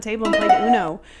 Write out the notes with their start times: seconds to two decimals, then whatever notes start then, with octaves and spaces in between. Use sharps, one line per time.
0.25 E4
0.33 D#5
0.41 E4
0.49 F#5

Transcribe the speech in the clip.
table and played Uno